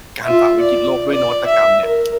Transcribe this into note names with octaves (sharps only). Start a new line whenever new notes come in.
F4 E5
D5
D5
E5
A#4